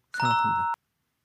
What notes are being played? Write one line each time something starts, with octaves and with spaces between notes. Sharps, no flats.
F#6
A#5
E6
A#5